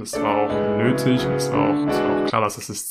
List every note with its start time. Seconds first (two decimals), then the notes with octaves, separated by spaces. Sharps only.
0.13 A3 D4 A4 D5
0.49 A2 G#3 B3
0.83 C#3 F#3 B3 E4
1.17 C#3 F#3 B3
1.53 D3 A3 D4
1.86 E3 G#3 D4 F#4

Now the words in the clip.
Das war auch nötig und es war auch, es war auch klar, dass das das